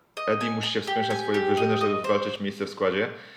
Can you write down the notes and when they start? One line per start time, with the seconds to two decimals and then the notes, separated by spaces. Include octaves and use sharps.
0.17 D#5
0.41 G#5
0.63 G#5
0.87 G4
1.10 G#5
1.34 G4
1.57 D#5
1.81 D#5
2.04 C5